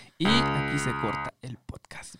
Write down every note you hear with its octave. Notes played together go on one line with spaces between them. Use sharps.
C#2